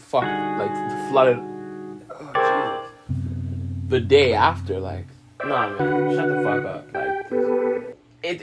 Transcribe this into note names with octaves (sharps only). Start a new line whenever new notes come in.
D3 G3 D#4 F#4 G#4 F#5
C2 G#4 A#4 C5 D5 G5 E6 G#6
F#2 C3 B3
C5 D5 E5 G5
D3 F#4 B4 F#5
G4 G5
B3 G4 A4 B4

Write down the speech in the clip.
fucked like flooded. Oh jesus. The day after like nah man shut the fuck up like it